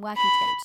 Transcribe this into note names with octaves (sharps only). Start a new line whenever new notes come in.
B5